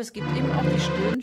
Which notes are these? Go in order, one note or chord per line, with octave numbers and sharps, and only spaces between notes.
D#2 D3 F3 B4
C5